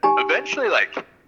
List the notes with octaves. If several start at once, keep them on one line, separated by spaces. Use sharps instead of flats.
D#4 G4 G#5 A#5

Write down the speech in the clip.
eventually, like,